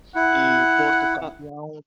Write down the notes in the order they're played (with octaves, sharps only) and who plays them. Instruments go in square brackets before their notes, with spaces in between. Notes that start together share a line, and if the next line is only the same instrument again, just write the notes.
[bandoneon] E4 [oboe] F#5